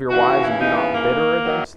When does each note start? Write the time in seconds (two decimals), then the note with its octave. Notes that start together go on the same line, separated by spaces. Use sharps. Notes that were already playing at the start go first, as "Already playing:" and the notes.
0.10 D#2 C#3 E3 F#4
0.43 E4
0.61 D#4
0.77 B3
0.94 A#3
1.44 D#3 F#3